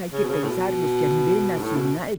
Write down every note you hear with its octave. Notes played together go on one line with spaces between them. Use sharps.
C#3
B2
C#3
A2
B2
G2
A2
B2